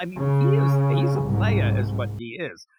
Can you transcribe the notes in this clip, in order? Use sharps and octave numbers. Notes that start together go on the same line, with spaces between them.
C#3
C2 G#2